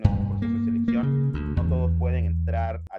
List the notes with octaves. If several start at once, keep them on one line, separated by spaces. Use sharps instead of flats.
G2
A#3
A#3
C#3
D2
E2